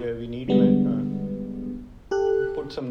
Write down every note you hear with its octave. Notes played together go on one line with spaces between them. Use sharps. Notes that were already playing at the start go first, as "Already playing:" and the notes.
D3 G3 G#3 B3
G4 A4 F#6